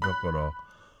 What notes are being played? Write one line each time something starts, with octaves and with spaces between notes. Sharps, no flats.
B5 F#6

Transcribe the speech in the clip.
だから